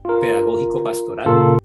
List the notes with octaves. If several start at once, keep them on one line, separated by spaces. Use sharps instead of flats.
F4 A#4
A#2 C#3 F4 A4 A#4